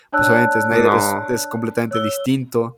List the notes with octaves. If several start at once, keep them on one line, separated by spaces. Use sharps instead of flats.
D4 C#5 D5 A5 E6 F#6
C#5 E6 G7